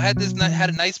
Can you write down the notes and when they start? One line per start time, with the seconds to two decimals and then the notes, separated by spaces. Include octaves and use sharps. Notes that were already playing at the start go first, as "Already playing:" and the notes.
Already playing: B2
0.17 F#3
0.41 E3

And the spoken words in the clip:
had this had a nice